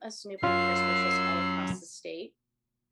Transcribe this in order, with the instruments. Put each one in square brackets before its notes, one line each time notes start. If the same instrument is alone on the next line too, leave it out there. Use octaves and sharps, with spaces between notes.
[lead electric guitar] F#3 C#4 [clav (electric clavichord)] F4 [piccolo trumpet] E6 [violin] C7